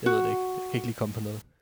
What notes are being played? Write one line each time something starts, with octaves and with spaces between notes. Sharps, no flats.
F#4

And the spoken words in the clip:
Jeg ved det ikke. Jeg kan ikke lige komme på noget.